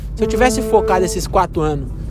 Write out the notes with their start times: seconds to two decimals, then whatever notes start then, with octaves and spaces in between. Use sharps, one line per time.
0.20 A3